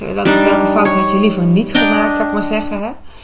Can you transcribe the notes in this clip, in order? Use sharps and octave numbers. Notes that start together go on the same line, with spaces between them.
G3 D4 D#4
C#5
D4 D#5 G5 A#5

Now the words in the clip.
Eh, Welke, welke fout had je liever niet gemaakt, zou ik maar zeggen, hè?